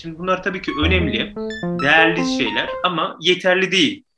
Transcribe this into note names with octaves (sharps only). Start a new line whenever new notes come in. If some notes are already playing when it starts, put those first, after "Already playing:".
C#6
E2
G#3
A3
A6
F3
E6
A4
C4
A#5
C5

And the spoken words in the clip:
Şimdi bunlar tabii ki önemli, değerli şeyler ama yeterli değil.